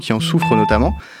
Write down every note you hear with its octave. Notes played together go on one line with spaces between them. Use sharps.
E3
A5
D2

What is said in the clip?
qui en souffrent notamment.